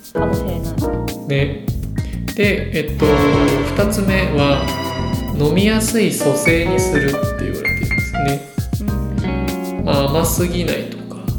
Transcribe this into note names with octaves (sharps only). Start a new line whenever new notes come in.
E3 A#3 E4 G#4 B4
D4 D#4 F4 A#4
D4 E4 A4 A#4 C5 C#5
A3
D#3
F#2 C3 E3 B5
D4
C#7
F#3
A6
D5
C7
C7
F5
F#3 C#4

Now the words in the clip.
かもしれない。ね。でえっと2つ目は 飲みやすい蘇生にするって言われていますね。うん。まあ甘すぎないとか。